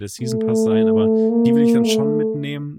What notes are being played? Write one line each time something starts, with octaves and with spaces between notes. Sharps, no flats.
A3
A#3
A3